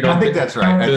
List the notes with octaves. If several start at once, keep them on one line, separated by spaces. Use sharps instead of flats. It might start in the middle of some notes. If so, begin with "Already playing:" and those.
F3
F#3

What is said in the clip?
know, i think that's right i Bill,